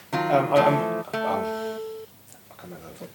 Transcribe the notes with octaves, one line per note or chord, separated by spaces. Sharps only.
D#3 F#3 F4
E3 F3 A3
A3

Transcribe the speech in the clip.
um, I, am oh, I can't remember